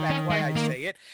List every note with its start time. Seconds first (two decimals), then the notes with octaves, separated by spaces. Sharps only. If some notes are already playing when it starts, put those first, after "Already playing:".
Already playing: D#3
0.10 C#4
0.30 G#3
0.56 A#3